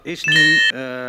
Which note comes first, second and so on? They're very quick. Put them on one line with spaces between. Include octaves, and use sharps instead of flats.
E7 A6 G7 A#6